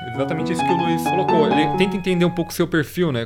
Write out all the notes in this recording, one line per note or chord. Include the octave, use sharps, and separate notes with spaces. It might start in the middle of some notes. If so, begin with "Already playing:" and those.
Already playing: F#5
C#3
E3 B3
C#3 G#5
A5
E3 B3 G#5
D3 G#5
F#3 A3 A5
D3 G#5
F#3